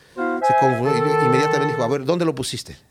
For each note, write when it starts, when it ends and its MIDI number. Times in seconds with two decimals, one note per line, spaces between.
0.17 0.36 59
0.17 0.36 64
0.17 0.36 66
0.17 0.36 72
0.17 0.36 77
0.41 0.78 72
0.41 0.78 76
0.41 0.78 80
0.84 1.91 51
0.84 1.91 69